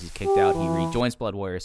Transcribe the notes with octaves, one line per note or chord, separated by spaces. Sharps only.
G4
E3